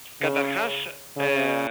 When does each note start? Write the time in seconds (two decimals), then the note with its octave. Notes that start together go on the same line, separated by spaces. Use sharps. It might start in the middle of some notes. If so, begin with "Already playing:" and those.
0.21 C#3
1.18 C#3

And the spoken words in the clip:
Καταρχάς, ε,